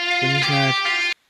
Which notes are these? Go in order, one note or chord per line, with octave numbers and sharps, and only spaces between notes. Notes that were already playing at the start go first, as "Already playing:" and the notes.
Already playing: F4
G4
F4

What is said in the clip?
кто не знает.